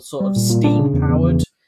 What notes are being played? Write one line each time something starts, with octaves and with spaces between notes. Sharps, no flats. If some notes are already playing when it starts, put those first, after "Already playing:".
G3
A#2
A#2
D4
C#3
E2
E2
E3